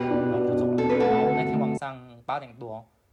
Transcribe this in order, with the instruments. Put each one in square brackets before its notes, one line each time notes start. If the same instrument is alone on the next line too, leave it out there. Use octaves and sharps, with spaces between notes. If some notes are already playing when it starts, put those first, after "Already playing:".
Already playing: [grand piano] B2 [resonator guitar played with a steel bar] G4 B4
[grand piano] D4
B2
D4
[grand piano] C4 [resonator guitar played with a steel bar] A4
[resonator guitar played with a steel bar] B4
[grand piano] A3 [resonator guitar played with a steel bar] F#4 A4
[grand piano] D3
A3